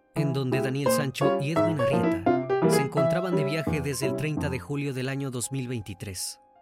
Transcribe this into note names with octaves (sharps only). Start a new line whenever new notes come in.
E3
G#3 E4 G4
A#2 C5
G3 C#4 F4 C#5
G#2 E5
C#5
F3 A#3
E4
C3 F4
G4
E3 G3 A#3
G#4
E3 E5
G3 C#4
E2
C3 G3 C#4 E4
F2